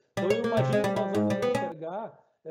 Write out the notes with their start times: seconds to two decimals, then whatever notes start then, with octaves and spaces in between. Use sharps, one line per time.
0.17 G3
0.30 C#5
0.44 A#3
0.57 C3
0.73 G#3
0.84 G3
0.96 G3
1.15 G#2
1.30 G3
1.42 B3
1.55 C#4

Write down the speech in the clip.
Então, eu imagino que nós vamos enxergar,